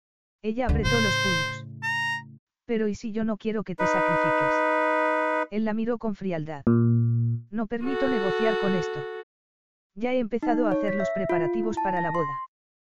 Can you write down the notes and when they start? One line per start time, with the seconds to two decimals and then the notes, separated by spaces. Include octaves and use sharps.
0.69 D2 D3
0.85 A2 C#3 C5
1.83 A#5
3.79 D#4 B4
6.67 A#2
7.84 F#4 A4
10.43 D#4
10.72 C#5
10.88 B6
11.00 E5
11.29 F4
11.63 E4
11.77 A5
11.97 A#6
12.15 C6